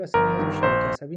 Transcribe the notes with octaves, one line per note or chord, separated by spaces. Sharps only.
G1 A#4
G2 D#3
A#1 C5